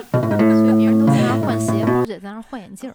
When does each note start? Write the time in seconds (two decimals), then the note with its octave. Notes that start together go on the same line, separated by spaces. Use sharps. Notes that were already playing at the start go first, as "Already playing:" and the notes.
0.14 B2
0.23 A2
0.31 G#2
0.39 A2
1.07 C#3
1.19 B2
1.29 A2
1.43 G#2
1.49 A2
1.68 A2
1.83 A2
1.87 B2